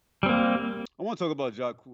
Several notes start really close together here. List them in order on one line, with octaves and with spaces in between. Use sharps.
G3 C4 A#3